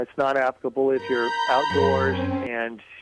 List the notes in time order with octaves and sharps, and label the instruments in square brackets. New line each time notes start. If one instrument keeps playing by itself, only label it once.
[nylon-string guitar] A#4 [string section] A#5 B5 G6
[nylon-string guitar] F#2 A#4
[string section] C4 C#4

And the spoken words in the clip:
it's not applicable if you're outdoors and